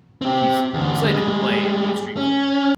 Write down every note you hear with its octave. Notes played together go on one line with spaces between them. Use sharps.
C4 G4
E2 D3
G3 G#3
C#4